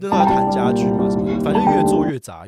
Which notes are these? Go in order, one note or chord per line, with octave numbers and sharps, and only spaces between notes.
C2 A5
G5
C2 A5
G3
A#2
C2
C2
D#2
D#2
G3
A5
D3 G5
D#2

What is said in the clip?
那时候要谈家具嘛，什么反正越做越杂。